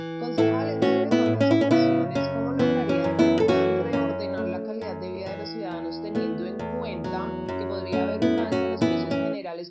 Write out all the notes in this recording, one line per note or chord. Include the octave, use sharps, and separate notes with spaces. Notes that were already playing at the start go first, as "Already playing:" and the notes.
Already playing: E3
A2 E4 A4
A3 C#4 F#4
B3 E4
A2
C#4
E4
C#4
C#3 B3 E4
F#2 C#4
E3 B3
C#4
F#2
B3 E4
A4
E3 C#4 F#4
F#2 C#4
A3
F#2
E3
E2
A3 B3
E2
F#3
F#2
A3 C#4
B3 E4
F#2
C#4 F#4
E3 B3 E4
C#4